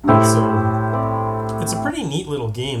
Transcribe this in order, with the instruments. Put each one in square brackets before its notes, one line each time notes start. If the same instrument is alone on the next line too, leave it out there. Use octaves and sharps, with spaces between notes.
[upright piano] G2
[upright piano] A2 [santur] E4 G4 C5 E5
[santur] C4 G4 D5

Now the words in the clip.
And so it's a pretty neat little game.